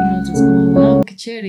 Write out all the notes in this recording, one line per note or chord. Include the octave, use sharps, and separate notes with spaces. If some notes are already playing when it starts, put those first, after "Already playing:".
Already playing: C#2 F#5
C#3 A3 C#4
C#2 C#5